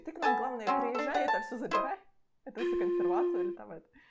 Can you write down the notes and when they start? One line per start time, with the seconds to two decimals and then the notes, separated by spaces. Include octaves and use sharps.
0.22 B3 A4 G#5 A5
0.67 F#3 C4 C#4
0.95 D4 A4
1.14 D4 F#5
1.28 A5
1.71 E4 C5 D#5
2.59 F4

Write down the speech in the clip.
Ты к нам, главное, приезжай, это все забирай это все консервация или там это.